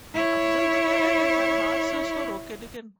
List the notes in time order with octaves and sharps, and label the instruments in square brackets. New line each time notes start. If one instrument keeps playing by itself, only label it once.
[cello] E4 C#5